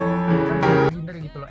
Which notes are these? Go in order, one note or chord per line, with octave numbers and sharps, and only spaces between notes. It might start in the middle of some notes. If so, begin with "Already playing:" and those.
Already playing: F2 E3 A4 C#5
E2 C#3 E3
C#2 C#3 E3 G4 A#4